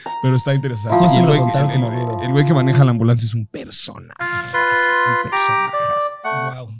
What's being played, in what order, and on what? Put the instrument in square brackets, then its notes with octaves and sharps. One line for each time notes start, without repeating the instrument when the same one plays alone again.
[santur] A#5
F3 E4
[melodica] F4 F5
F4 B4 C6
G4 A#5 D6
D5
A3 F#5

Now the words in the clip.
pero está interesante. Justo Y el me lo güey que- contaron el- como duro. El güey que maneja la ambulancia es un personajazo, un personajazo. Wow.